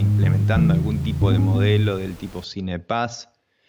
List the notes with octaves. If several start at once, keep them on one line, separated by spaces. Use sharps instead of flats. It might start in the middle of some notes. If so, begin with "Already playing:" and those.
Already playing: G#2
D3
E2 C#3 E3
G#2 D4
B3
C#4
B3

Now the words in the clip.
implementando algún tipo de modelo del tipo Cinepass,